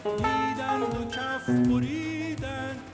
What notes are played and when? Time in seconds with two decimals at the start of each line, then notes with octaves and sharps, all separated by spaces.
0.05 G#3
0.24 A4
0.69 G#4
0.81 A#3
1.12 G6
1.48 B2